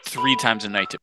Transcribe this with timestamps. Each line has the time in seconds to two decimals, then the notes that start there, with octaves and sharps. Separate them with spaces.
0.18 A4 B5
0.36 F#5
0.53 F#5
0.71 F#5
0.78 E6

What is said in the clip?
three times a night to